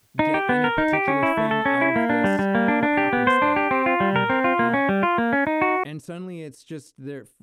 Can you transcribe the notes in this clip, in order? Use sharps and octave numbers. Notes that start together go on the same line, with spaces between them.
D#4
G4
B3
A#4
D#4
G4
C#4
E4
A3
A4
C#4
E4
A#3
D4
G3
G3
A#3
D4
D4
G4
B3
C5
D4
G4
C4
F4
G3
A#4
C4
F4
A#3
C#4
G3
F4
A#3
C#4
D#4
F#4